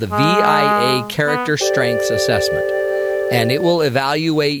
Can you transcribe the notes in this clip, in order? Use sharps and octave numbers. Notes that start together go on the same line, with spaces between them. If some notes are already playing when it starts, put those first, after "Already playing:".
G#3
B3
G4 A4 C5 D5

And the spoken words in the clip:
the VIA Character Strengths Assessment and it will evaluate